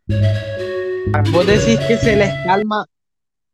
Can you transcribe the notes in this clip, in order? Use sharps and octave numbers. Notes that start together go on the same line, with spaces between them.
G#2 C#5
E5
C#5
F#4
G#2
E4
F#4
G#4
B4
E3
C#3 C#5
E5
C#3 E5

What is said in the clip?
Vos decís que se les calma,